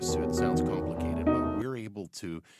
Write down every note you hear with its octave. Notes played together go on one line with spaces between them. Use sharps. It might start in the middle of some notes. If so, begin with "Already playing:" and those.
Already playing: E1 F#4
D#2
E1
E1 F#4
D#3
E1
E2
E2
A3
B2 D#4
A3